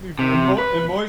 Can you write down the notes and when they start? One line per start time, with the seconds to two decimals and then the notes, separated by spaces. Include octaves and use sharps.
0.19 C3
0.58 B4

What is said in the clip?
nu voor Een, me. mo- een mooi